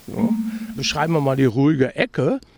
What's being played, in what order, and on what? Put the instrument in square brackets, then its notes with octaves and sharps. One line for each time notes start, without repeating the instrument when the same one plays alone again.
[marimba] G3 A3 A#3